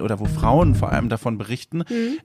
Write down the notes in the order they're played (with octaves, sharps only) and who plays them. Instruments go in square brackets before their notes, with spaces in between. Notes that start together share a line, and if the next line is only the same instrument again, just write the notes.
[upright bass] D#3
D4
G1
D#3
C2